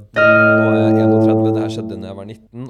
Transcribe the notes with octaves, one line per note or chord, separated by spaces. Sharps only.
A2 D#5 F6